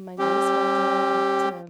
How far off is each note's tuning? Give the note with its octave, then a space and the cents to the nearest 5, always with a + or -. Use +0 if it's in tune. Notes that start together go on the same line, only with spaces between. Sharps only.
G3 +5 C#4 -45 G4 +0